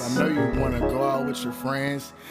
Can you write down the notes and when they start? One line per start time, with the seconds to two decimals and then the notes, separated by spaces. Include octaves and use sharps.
0.15 F#3 A#3 C4 B4 D#6 F#6
0.36 A#2 G4 G#4 A#4 D5 G#6
0.81 D#4 F4 G#4 C#5
1.14 B3 F6